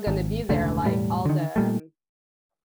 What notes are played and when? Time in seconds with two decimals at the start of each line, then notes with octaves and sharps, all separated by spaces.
0.07 G#1
0.49 E1 C#2 D3 A3
0.84 E1 A2 G3
1.25 D3 D#3
1.56 A#2 G3 A3